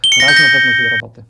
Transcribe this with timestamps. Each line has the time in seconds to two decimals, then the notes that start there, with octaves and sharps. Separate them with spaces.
0.04 G7
0.12 C#7
0.20 A#6
0.28 G6
0.36 A#6